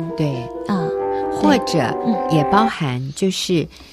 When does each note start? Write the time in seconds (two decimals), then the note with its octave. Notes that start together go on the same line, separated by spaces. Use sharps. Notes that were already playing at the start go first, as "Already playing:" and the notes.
Already playing: E4
0.09 A#4
0.32 F4
0.55 B4
0.78 G4
0.99 D4
1.22 D#4
1.45 C5
1.67 B3
1.90 F#3
2.12 C4
2.35 G4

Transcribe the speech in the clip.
嗯、对啊，或者也包含就是